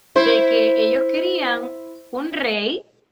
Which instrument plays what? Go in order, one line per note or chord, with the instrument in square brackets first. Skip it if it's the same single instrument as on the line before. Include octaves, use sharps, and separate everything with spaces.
[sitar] E4 C5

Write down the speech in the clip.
de que ellos querían un rey,